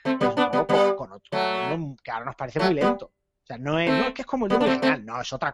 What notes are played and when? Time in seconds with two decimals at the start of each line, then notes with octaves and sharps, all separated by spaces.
0.05 A3 C4
0.21 G3 B3
0.37 B3 D4
0.53 G3 B3
0.69 G3 B3
1.32 F#3 A3
2.59 F#3 A3
2.81 G3 B3
3.87 A3 C4
4.50 G3 B3
4.61 D4
4.66 A3 C4
4.82 A3 C4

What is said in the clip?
pero es un juego co- con, con un ritmo que ahora nos parece muy lento. O sea, no es, no es que es como el Doom original, no, es otra